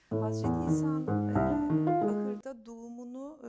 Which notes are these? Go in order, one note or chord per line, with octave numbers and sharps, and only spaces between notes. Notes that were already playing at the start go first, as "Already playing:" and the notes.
A2
E2
D#3
G#2
C2
D4
D#3
F4
G#3